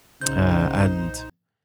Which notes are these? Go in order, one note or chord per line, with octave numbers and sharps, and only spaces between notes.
B1 A#2 C#3 D#4 C5 G6